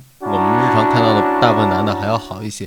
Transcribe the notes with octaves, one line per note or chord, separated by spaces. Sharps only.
C#4 D4 E4 F#4 A5 A#5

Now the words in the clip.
我们日常看到的大部分男的还要好一些。